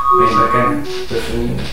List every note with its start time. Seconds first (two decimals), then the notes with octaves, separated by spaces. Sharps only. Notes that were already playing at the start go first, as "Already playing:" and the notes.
Already playing: C#6 D#6
0.11 F#4
0.28 D#4
0.46 A#4
0.64 D4
0.82 F#4